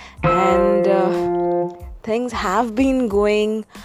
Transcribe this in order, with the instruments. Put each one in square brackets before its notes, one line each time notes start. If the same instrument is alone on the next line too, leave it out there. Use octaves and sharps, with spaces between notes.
[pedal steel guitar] F3 C5 E6